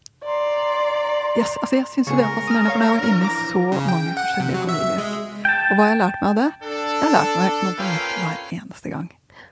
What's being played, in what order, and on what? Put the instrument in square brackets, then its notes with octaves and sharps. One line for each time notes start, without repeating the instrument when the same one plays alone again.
[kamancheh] D5 [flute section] A#5 C6
[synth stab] C#3 [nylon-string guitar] G#3 B3 G#4 [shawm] C#6
[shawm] A#4
[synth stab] D#6 F6
C#5 F5
[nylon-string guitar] E3 D4
[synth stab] F3 D6 [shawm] A#5
[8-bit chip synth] C#3
G5
F#5
C3
F#3
E5
G#3
[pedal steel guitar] G5 A5
[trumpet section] D4 A4
A#3 C#4 F4 B4 F5 G5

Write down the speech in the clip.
jeg, altså jeg syns jo det er fascinerende, for nå har jeg vært inne i så mange forskjellige familier. Og hva har jeg lært meg av det? Jeg har lært meg noe nytt hver eneste gang.